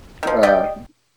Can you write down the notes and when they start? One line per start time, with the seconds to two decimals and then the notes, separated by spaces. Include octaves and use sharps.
0.23 D#3 F3
0.43 G4 D5 D#5 G5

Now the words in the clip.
uh,